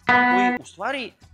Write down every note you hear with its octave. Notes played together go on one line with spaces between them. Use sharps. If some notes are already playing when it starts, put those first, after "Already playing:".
B3